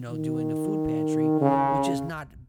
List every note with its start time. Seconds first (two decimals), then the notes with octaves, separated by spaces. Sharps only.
0.10 D#3
1.41 C#3